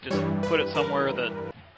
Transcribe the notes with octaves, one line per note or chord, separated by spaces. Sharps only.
G2 E3 G3 C#5
B4
A#4